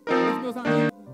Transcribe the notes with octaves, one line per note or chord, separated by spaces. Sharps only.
F3 C4 D#4 A#4
D#3 A#3 D4